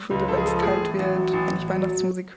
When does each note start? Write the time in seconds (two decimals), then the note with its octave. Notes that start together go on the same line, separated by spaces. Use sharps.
0.11 C#2
0.28 C#2 A4
0.38 G#4
0.46 F3 A4
0.62 A2 G#4
0.81 A1
0.99 A1 F#4
1.16 F#3
1.33 A1
1.51 A1
1.68 F#3
1.86 F#3